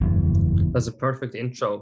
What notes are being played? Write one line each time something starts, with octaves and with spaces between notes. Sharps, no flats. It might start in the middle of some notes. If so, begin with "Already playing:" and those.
F#1 E2 G2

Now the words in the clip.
That's a perfect intro.